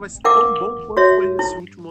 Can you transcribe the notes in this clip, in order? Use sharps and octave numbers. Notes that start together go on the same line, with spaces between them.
E4 A#4 F5 F#5 D6
F#4 C#5 E5
E4